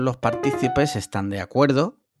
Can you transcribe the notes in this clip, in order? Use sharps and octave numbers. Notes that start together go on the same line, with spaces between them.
D5
F4
G#4
F4
F#5